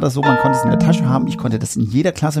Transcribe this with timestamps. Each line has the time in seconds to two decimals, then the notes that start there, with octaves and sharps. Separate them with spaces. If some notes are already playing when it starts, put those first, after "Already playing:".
0.23 A#4 D#5 A5
0.67 E3 F3 A3